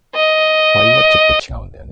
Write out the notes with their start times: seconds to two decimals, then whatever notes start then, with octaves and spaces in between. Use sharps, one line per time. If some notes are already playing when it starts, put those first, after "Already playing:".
0.15 D#5